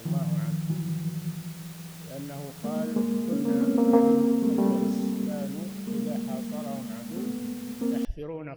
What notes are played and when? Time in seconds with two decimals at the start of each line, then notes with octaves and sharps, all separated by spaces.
0.05 D#3 F3
0.70 E3 F#3
2.64 G#3 A#3
2.96 G#3 A#3
3.32 C#4
3.45 A#3 C4
3.61 B3 C#4
3.78 A#3 C4
3.93 A#3 C4
4.42 G3 A3
4.58 G3 A3
5.87 G#3 A#3
7.16 A3 B3
7.81 A#3 C4